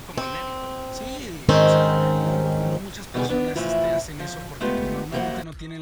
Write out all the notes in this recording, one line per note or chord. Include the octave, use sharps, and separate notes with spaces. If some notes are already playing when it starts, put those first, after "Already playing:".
C4
G#2 D#3 C4 C#4
B2 D#3 G3 B3 G#4
B3 D4
A2 E3 F3 E4 F4
F3
G#3 A3 B3 F4 G4
F#2 G3 A#3 G#4 C5 F#5